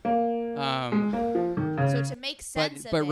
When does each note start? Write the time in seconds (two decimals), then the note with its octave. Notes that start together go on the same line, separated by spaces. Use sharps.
0.05 A#3
0.92 G#3
1.13 A#3
1.35 F3
1.57 D#3
1.77 C#3